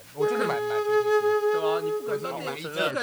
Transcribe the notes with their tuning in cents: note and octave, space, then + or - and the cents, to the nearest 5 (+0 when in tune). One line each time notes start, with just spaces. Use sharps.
G#4 +20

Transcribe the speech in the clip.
我就是买买 BTC 啊。对啊，你不可能说买一